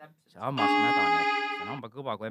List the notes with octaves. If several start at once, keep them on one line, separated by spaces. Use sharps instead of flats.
C#4 D4 G#4